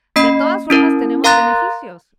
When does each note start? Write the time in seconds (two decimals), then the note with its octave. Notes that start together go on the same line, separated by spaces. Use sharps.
0.16 A#3 C#4 D#5 B5 C7
0.70 C#4 E4 A#4
1.24 A#4 F5 A#5 C6 F#6 A6